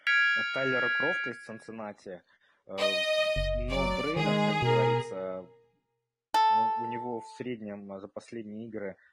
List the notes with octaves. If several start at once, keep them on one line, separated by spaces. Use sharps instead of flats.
F6 G#6 B6 C#7 D7 F7
D#5
F#1
F#3 D5
D#3 G#3 G#4
B2 A#4
A4